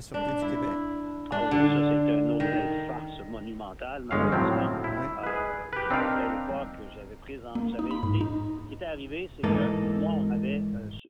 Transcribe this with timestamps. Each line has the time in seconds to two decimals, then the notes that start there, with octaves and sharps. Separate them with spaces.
0.14 D4
0.42 E4
1.32 D4
1.51 D3
2.40 D#3
4.11 G1 G#3 C#4 F5
4.32 A2 F3 F#3 C4
4.84 E4
5.23 G#4 B4
5.73 G4 B4
5.90 C4 D4 D#4 A#4 F5
7.55 A#3
7.79 D#4
7.91 B5
8.03 G#2
8.21 D#4
9.43 G#2 E3 A#3 D#4 A4